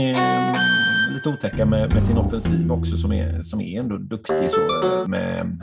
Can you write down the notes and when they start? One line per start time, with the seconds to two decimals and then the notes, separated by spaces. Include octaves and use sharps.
0.14 F#4
0.55 G6
1.53 F#1 E2
1.90 D1 G2
2.45 E2 F4
4.29 D#2
4.53 A4
4.69 D6
4.82 F#3